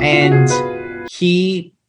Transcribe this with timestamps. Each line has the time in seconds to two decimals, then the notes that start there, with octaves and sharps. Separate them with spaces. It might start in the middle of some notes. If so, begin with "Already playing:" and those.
Already playing: B2 F4
0.12 B2 F4
0.21 F#4
0.31 G#4
0.41 B2
0.50 B4